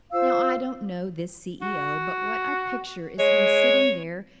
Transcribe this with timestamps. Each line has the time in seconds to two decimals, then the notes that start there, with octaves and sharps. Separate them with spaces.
0.12 F4 C5 F5 E6
1.62 F#4
3.19 G#3 C#5